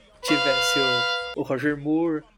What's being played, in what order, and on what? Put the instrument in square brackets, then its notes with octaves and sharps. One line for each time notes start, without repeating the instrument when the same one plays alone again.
[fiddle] B4 F5